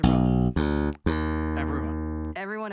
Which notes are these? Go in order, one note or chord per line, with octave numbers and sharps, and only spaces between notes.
B1
D2
D#2